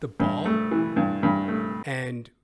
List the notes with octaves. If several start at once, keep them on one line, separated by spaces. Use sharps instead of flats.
G2
A3
E3
G2
G2
A3